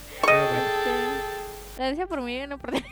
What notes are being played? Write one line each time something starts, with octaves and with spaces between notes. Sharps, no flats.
G#4 A4 D#5 G5 C#6